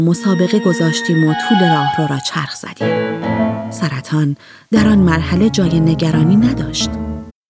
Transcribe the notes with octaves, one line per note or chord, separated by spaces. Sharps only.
A#3 A#6
F#5 G#5
E3 A3 C#4
F2 A2 C#4
A3
E2 A2 C#3 D4
C#3 C#4
C#2 C3 G#3
B2 D3 A#3
A#1 D#3
D#2 A3